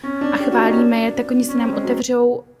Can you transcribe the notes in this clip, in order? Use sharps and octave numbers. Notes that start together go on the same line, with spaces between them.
C#4
D4
G4
F#4
D#4
C#4
D4
C#4
C4
G#3
F#3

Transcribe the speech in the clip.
a chválíme je, tak oni se nám otevřou